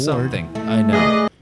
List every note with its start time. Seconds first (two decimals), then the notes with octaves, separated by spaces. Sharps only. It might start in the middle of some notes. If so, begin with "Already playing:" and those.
0.12 E2
0.55 A3
0.93 G#4 B4 D5 D#5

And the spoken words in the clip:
Something I know.